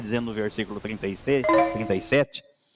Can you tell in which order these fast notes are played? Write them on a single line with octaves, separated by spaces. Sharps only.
D#5 E4 C#5 F5